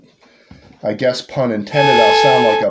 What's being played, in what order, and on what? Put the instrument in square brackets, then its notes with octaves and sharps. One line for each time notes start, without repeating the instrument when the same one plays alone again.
[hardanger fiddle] A4 G#5